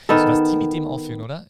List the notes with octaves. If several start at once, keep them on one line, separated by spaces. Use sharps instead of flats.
D#3 B3 A4